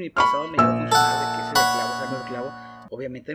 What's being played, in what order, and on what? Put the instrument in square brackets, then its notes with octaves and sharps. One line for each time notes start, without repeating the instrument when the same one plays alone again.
[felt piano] B5 C#6 F6
A#1 E6
[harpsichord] A4 F#5
C#5 F#5 B5